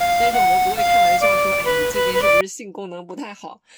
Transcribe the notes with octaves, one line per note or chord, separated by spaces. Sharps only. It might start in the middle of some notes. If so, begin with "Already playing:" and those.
Already playing: F5
F#5
F5
D5
B4
B4
B4
D5